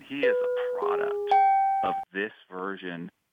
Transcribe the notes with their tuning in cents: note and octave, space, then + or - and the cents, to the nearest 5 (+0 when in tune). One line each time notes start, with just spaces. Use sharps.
B4 +10
G#4 -25
G5 -10